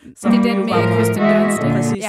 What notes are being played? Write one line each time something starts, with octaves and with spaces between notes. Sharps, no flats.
G3 A#3
A2 F3 A#4
E3 G#3 F#4 D#5 E5
A#2 D3